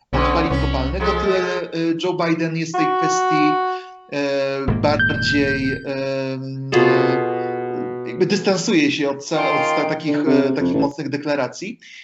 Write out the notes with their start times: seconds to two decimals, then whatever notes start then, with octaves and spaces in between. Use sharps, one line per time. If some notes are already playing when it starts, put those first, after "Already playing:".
0.13 B1 B2 D3 C#4
0.50 C2 B3 C#4
1.00 F3 G#3 A4
2.74 F#4
4.68 D#1 G#2 A#3
4.99 G6
6.72 B2 F4 G#4 A4
9.36 D#3 C#4 F4 G5 C6 D7
10.08 D3
10.26 C3
10.44 C3
10.60 F2
10.74 A1